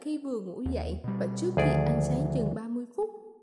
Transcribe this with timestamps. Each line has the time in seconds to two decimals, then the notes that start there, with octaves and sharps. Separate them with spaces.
0.66 D#2
1.04 B2 G3
1.57 D2 D#3 F3 G#4 D5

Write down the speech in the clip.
khi vừa ngủ dậy và trước khi ăn sáng chừng 30 phút.